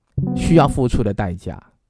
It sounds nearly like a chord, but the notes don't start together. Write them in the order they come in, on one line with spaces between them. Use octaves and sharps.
C#3 F#3 B3 C4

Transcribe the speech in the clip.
需要付出的代价，